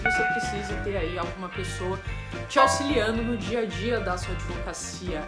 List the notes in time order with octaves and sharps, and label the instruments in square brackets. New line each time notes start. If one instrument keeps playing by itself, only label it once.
[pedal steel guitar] F#5
[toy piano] D5 E5 G5 B5 C#6